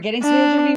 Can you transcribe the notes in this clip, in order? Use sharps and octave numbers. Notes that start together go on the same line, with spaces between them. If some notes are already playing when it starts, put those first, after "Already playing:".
D4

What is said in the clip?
getting. So we have to be